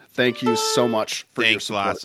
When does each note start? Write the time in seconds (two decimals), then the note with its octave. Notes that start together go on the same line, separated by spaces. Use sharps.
0.26 D5
0.46 A4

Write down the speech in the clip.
Thank you so much for Thanks, your support.